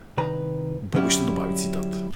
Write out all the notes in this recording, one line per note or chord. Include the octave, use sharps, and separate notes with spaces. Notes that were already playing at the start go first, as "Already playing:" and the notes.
C2 D#3 B4 A#5
D3 F#3 G3 C#4 E4 G4